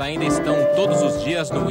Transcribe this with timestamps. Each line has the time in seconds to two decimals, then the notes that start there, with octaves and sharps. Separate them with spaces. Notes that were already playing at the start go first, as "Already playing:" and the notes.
0.16 G2 D3 F3 E4
0.26 D4
0.35 E4
0.50 D5
0.83 G2 D3 F3
1.50 A2 E3 G3